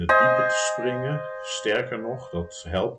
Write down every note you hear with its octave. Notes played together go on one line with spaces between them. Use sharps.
C5 D#5 G#5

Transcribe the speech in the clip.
het diepe te springen. Sterker nog, dat helpt